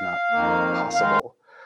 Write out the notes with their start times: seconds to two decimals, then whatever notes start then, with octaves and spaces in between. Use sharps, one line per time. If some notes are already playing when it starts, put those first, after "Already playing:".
Already playing: F5
0.31 F2 D#3 A#3
0.95 D#3 G#3 F5